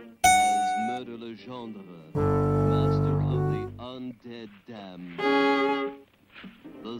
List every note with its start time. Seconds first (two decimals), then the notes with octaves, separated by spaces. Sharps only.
0.24 F#5
2.15 G1 D3 A4
3.30 F#4
5.20 C#4 G#4